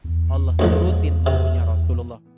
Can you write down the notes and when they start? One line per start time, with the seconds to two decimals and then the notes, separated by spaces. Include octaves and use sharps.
0.04 E2
0.59 D2 G#2 F3
1.26 C3